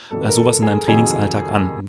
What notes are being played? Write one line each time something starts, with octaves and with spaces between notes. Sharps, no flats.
F2 C3 D#3 F#3 A4
B4
A#4
A4
G#4
F2 C3 D#3 F#3 G#4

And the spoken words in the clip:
äh, sowas in deinem Trainingsalltag an?